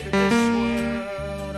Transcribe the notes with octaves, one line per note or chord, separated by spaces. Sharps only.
G3
A#3